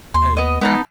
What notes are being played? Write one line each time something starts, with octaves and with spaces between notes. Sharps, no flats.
D#2 C6
B3 D#5
G#3 B3 D#4 A5